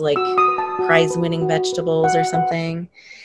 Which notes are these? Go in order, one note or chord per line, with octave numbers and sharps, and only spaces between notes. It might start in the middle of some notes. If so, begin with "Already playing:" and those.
F#4 E6
D#6
B4
A5
F#4
B4
F#4
B4
F#4 F#5
B4 F#5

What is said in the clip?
like prize winning vegetables or something.